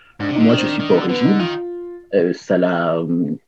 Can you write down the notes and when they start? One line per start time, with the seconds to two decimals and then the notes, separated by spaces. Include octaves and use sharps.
0.20 G#2 D4
0.29 C3
0.35 D3 D#4
0.49 D#3 D4
0.57 C4
0.64 D4
0.79 D#3
0.95 D3
1.09 D3 B3
1.25 D#4
1.39 D#3 F4